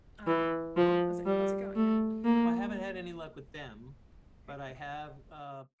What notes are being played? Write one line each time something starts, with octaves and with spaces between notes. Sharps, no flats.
E3
F3
G3
A3
A#3